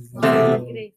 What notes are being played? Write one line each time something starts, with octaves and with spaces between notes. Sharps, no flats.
E2 C3 A3